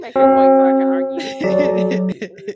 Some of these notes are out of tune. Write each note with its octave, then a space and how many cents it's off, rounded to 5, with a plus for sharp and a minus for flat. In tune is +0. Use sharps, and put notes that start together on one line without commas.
C4 +40 F#4 +0
F#3 +0 A4 -45 D5 +0